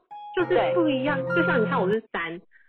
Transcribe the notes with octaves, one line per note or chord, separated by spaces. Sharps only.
G#5
C3 A#3 E4 A#4
E2 F3
A#5 B5 F6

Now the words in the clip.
就是不一样，就像你看我是三，